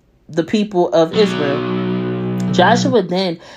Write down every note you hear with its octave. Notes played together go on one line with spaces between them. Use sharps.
B1 F#3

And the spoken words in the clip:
the people of Israel. Joshua then